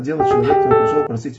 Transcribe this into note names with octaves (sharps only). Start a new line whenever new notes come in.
G4
G#4
G4
A4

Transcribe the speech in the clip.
дело, человек, который пришел просить